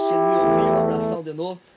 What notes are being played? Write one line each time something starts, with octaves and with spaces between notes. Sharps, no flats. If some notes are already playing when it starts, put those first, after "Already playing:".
Already playing: E4 G4
E2 E3 A3